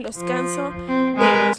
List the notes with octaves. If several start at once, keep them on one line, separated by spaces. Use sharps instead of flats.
F3
C4
G#3 A#4 B4